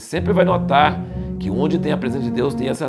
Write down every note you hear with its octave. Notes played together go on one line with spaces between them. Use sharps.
F2 C#3 F3
C2 B2
F2 C3 F#3
C#2 B2 F#3
F#2 C#3 F#3
D#2 C#3
F#2 C#3 A#3
D#2 C#3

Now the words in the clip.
sempre vai notar que onde tem a presença de Deus tem essa